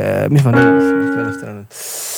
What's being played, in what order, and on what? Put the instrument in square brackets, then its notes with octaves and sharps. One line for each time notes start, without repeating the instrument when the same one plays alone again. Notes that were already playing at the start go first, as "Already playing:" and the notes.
[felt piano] C#4 A#4 F#6